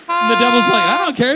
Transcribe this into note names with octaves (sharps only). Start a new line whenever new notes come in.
F4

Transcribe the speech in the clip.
And the devil's like, I don't care.